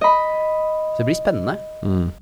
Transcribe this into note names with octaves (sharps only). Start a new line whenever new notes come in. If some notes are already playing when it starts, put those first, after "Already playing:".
D#5 B5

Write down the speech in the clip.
Så det blir spennende. Mm.